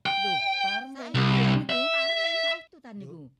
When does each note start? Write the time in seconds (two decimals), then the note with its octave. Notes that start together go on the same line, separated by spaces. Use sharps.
0.06 G5
1.15 C2
1.70 E5